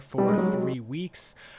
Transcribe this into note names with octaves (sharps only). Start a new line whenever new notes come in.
G3
G#3
F#3